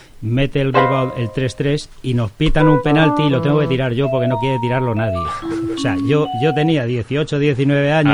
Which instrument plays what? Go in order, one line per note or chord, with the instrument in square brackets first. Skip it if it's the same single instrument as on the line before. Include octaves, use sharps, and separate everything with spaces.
[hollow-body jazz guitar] B4 C5 D#5 F5 G#5 B5
[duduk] B4
D3
D4
E3
[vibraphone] E5
A#5
E5
D6
E4
C#4
F#5